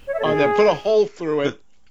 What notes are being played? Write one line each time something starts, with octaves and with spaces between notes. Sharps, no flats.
C#5
E5
A4
G#4